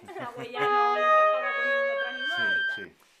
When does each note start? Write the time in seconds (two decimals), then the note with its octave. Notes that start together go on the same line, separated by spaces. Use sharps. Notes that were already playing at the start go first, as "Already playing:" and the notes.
0.57 G#4
0.95 D#5
1.42 C#5
1.99 G6